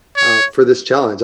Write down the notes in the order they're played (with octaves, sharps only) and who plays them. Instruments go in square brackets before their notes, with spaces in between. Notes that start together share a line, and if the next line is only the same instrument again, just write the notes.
[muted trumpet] C#5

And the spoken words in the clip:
uh, for this challenge.